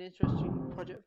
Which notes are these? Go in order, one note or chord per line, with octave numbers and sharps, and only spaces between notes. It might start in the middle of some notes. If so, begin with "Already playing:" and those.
B2
A3
D#3
F3
C3